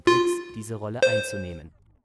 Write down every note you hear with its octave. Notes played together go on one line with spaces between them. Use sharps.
F4
C5